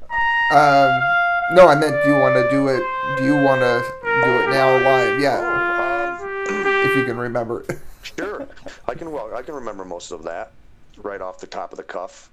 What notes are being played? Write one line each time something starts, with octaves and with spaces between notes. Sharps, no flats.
A#5
F5
F5
F5
D5
C5
C5
A#4
G4
F4
G4
G4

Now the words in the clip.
Um, no, I meant, do you want to do it? Do you want to do Oh, it now live. live? Yeah, Oh, um, if you can remember sure. I can well, I can remember most of that right off the top of the cuff.